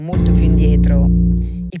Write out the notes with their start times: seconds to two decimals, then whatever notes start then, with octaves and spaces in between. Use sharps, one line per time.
0.13 A#1 F2